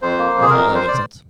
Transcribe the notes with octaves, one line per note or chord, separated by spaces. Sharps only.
F2 C5
A#3
F2
G#4
F2 A#4
F2
C5
D5